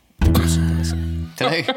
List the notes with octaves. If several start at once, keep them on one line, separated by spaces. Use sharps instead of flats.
E2 E3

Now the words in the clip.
Tök őszinte leszek. Tényleg?